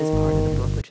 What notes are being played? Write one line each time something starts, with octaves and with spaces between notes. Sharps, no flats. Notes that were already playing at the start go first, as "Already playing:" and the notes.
Already playing: D#3
G#1
G1
G1